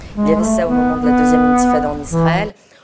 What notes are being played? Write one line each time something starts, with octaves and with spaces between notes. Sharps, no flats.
G#3
G#3
A3
B3
B3
E3